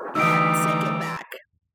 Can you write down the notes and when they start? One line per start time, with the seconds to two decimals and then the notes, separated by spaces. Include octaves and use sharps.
0.15 D2 E3 G3 D#4 E6 D7